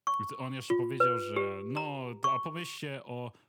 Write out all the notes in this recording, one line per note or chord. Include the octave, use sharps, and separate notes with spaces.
C#6
F4
B4
G4
A#5
C#6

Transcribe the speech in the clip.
on jeszcze powiedział, że no, a pomyślcie o